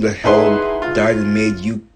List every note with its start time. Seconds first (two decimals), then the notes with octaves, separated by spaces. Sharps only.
0.24 D#4 E4 G#4 B4 F#5 C6
0.82 F4